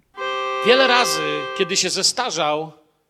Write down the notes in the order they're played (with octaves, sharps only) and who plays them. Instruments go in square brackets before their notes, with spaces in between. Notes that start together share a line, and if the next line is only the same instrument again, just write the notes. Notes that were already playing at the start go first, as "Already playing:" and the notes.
[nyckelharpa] G4 C5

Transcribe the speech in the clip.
wiele razy, kiedy się zestarzał,